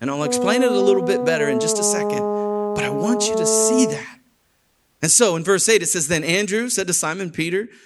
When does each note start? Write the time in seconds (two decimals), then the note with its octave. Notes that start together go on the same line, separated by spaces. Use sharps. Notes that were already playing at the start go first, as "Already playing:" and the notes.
0.22 B3
0.99 B3
1.36 A3
1.75 G#3
3.26 A3